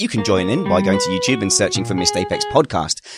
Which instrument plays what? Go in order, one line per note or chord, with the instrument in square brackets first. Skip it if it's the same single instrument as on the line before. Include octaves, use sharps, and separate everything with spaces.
[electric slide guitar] A#3
A#3
G3
B4
F#4
A#2
G#4
G#4